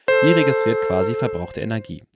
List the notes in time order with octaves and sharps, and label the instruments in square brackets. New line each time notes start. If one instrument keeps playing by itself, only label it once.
[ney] A4 [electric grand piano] C5